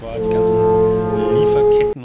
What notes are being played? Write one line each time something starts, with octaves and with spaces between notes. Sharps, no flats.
A2 F3 A4
G#4